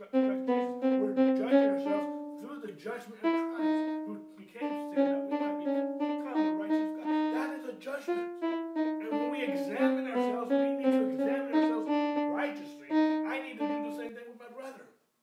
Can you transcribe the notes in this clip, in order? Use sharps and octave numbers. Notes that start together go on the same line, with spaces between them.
C4
B3
C4
C4
C#4
D4
E4
D#4
D4
C#4
D4
C#4
D4
D#4
D#4
D#4
F4
E4
D#4
D4
C#4
C4
B3
C#4
C4
C#4
D#4
D4
D#4
D4